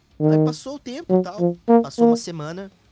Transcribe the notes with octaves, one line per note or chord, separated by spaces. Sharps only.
D#3
F#3
F3
A#3
A#3